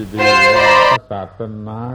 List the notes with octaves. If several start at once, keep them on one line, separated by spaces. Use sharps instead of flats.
F4 C5 F#5 C7
C5 D5 D#5 A#5 B5